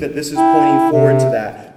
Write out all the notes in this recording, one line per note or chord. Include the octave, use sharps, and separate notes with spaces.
E4 G5
C3 E5